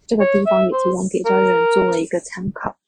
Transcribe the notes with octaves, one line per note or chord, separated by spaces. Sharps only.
C#5
E5
C5
A#4